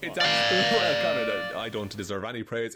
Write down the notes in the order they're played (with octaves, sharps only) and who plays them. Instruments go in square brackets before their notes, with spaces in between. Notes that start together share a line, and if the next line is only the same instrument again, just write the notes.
[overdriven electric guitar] D5 F5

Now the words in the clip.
It's actually well, Connor. Uh, I don't deserve any praise.